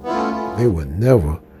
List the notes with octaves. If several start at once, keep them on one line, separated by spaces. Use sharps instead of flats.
A3 B3 C#4 E4 F4